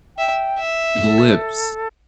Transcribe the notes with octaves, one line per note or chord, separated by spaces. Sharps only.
E5 G5
E5
A4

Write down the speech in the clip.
lips.